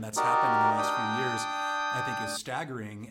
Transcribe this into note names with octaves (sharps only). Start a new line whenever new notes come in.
D#4 F#4 G4 A#4 D5 D#5
D4 G5 D#6